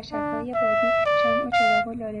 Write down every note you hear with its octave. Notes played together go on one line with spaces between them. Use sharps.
D4
E5
D5
F5